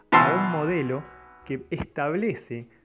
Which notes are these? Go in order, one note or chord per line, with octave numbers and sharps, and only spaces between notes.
B2 E3 A5 C6 E6